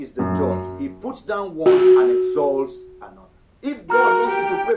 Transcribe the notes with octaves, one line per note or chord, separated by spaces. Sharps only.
F#2
F#4
F#4 A#4 A#5 F6
G4 G5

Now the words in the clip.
is the judge. He puts down one and exalts another. If God wants you to pray